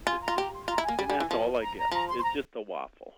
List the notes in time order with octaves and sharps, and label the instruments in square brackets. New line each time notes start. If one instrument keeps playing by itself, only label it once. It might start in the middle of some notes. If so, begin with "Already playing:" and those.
[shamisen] F4 [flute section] G#5
[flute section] A#5
[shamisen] F4
[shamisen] G4 [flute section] A#5
[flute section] C6
[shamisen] F4 [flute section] A#5
[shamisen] E4
[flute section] G#5
[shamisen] A#3
G3
G3
E3
F3
[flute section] A#5
A#5
[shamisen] F3 [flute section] A#5
[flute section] C6
C6
A#5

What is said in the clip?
It's just, and that's all I get. It's just a waffle.